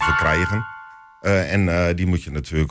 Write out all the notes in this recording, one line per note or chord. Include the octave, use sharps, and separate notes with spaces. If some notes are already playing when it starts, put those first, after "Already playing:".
A5 C6 C#6 F6 F#6